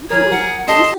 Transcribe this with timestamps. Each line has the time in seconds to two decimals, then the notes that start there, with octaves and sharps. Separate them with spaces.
0.10 F3 G#4 A#4 C#5
0.31 F#3 A#4 F#5
0.68 C#4 G4 A4 D#5 A5 C6